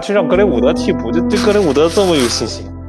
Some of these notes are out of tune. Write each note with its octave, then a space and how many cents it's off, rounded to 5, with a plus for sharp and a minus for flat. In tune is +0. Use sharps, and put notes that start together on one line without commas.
B3 +0
B3 -30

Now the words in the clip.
去让格林伍德替补，就对格林伍德这么有信心，